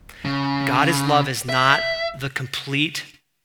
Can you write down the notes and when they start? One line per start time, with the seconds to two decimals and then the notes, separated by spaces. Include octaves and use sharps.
0.25 C#3
1.49 E5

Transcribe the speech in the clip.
God is love is not the complete